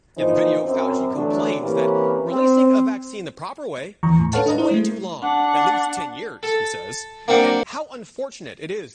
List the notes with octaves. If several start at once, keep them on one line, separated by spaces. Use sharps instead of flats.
A#2 E3 F3 D#4 C5
F#2 C4
D3 E3 F#3 A3 D4
C3 E3 A#3 C#4 G4 B4
C4
D#2 E3 A#5 C#6
A2
A4 B4 C#5 F5 F#5 A5
D4 D#5 A#5
E4 C5
G#3 A3
D4 F#5
A4
A#3 C4 D4 F#5